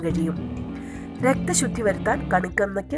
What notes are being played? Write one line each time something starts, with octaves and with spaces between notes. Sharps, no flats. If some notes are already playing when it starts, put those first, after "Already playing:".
F2 C#3 F3 D4
D#2 A#2 G3 B3
A#3 C#4
B2 F3 A3 C#4
G1 G2 F3 C#4
C2 D3 E3 F#3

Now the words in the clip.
കഴിയും. രക്തശുദ്ധി വരുത്താൻ കണിക്കൊന്നയ്ക്ക്